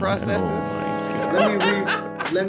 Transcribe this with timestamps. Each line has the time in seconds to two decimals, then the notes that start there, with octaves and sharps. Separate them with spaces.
0.14 G#2 E3 G3 C#4